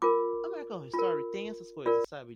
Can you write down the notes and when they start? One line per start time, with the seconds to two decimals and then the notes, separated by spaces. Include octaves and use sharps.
0.02 F4 A#4 D6
0.94 F4 A#4
1.86 F4 A#4 D5